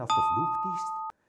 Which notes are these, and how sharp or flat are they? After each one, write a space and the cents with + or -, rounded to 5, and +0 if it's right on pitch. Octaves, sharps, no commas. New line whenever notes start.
A5 +0 D#6 +0